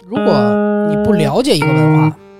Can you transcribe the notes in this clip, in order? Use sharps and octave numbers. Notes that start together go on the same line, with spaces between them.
G#3
D#3 A#4